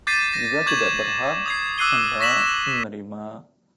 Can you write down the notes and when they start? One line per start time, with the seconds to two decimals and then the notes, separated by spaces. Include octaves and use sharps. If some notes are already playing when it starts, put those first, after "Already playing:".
0.07 D6 G6 A6 B6 C7 D#7
0.33 A#6
0.66 C#6 D6 G6 G#6 E7 F#7
1.46 D#6 G#6 C7
1.78 D6 E6 F#6 C7 D#7 G7
2.20 C#6 A#6 B6 E7 F#7